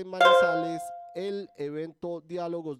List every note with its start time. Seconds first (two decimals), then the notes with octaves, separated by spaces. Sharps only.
0.20 C5 F5